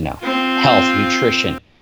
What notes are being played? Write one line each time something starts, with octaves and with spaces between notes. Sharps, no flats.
C4 F4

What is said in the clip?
know, health, nutrition,